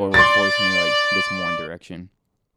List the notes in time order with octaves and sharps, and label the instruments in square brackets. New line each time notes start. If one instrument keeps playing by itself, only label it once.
[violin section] D5 [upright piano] C6 A6